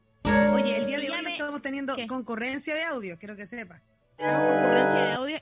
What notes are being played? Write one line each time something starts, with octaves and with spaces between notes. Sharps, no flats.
G#3 D4 A#4 C#5
G2 D3 D#4 B4 G#5